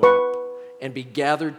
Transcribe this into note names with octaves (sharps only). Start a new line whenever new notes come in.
B4 C#6